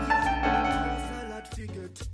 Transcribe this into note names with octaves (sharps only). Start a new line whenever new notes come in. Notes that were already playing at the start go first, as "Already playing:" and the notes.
Already playing: D3 A3 C#4
A5
G5
D3 A3 C#4 F#5
G5
F#5